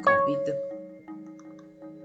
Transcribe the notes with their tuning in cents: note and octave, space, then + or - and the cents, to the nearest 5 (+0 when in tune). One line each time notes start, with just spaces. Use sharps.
C#5 +0